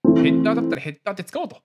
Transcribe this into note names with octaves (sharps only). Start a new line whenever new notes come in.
E3 A3 C4